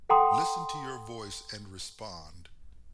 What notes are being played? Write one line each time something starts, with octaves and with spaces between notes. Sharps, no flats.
A4 F#5 G5 A#5 C6 D#6